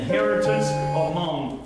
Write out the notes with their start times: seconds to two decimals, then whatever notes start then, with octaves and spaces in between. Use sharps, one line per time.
0.09 D4 C5
0.45 D3 G#5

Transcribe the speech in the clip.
inheritance among